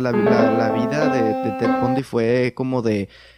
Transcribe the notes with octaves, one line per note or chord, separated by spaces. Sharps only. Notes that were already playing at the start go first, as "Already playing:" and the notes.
G#3
A3
C4
A3
C4
C4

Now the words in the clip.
La, la, vida de, Ted Bundy fue como de,